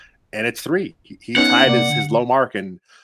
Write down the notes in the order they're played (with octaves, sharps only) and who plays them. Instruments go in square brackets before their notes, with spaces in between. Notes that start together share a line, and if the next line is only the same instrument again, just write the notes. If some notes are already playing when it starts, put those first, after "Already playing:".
[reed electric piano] B3 C#4 D#4 [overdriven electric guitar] F#5
[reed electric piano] C3 A#3 D5
D3